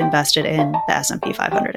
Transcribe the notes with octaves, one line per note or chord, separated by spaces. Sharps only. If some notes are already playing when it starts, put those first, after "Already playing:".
E4 G4
A3
E5 F5
D#5 A5 A#5
A3
G4 D#5